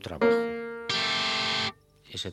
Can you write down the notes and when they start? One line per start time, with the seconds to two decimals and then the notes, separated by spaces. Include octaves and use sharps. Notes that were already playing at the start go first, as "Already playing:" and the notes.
0.21 A#3
0.90 A3 G4